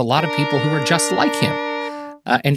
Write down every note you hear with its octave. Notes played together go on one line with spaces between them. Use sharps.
D4 A#4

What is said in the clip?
a lot of people who are just like him. Uh, and